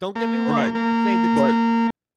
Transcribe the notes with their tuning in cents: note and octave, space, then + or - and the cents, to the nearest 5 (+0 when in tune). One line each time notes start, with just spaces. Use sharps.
A#3 -30
A#3 -20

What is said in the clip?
Don't get me wrong. Right. I'm saying the But team.